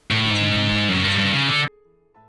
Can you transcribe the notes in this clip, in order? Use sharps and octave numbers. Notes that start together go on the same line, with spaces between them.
A2
G#2
F#2
G2
G2
C#3
D3